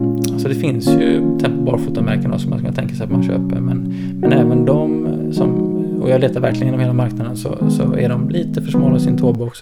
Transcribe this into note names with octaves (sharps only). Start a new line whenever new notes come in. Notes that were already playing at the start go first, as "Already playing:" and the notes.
Already playing: A#2 G#3 C#4 F4
D#3 A#3 C#4 F4
C#3 F#3 A#3
B2 F#3 C#4
D#3 A#3 D#4 F#4
F3 G#3 D#4 F#4
B2 G#3 D#4
D#3 G#3 B3
D#3 F#3 B3